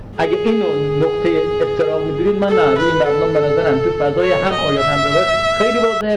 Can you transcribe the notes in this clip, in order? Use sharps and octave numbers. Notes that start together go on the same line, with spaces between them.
G#4
A4
B4
A4
C#5
D#5
E5